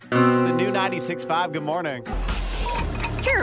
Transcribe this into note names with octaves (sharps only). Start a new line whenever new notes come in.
B2 C4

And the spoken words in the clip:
The new 96.5. Good morning. Here